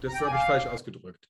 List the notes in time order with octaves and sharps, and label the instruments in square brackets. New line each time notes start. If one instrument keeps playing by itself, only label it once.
[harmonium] A#5
G5
D5
G#5
F5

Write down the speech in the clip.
Das habe ich falsch ausgedrückt.